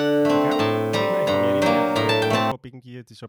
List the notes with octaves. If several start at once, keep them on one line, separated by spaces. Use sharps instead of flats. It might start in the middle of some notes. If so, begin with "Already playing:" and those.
Already playing: D3 F#5
A3 C4
A#5
A2 A5
G3 C4 A#5
G2 A#5
F#3 A#3 G5
A2 A#5
A5
G5
A3 C4 A5